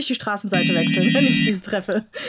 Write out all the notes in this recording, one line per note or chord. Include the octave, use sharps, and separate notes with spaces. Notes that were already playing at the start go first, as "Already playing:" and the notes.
D#3 E3 G3 A#3 C#4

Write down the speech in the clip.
ich die Straßenseite wechseln, wenn ich diese treffe